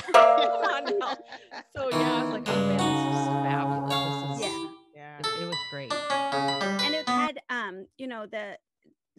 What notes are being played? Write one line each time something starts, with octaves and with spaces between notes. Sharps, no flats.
A#3 D5 E5 F5
D#3 E3 B3
G2 C#3 G#3
D#4 F#4
C#5 F5
E4 G4
A4
B5
D4
C#4
C#3
B5
G3
B4
B3